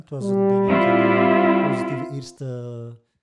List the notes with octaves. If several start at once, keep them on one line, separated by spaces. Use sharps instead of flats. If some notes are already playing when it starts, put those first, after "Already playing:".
G3
C4 E4 F4